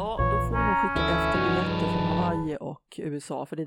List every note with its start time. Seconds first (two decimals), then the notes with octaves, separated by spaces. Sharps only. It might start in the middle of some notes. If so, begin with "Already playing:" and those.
0.18 A#1 A#2 E3 C#5
0.54 C#4 A#5
0.96 D2 E3 E4 A4 E5
1.34 G2 F3 D#4 F#4
1.67 G#4 B4 A5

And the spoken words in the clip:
Ja, då får vi nog skicka efter biljetter från Hawaii och USA, för det är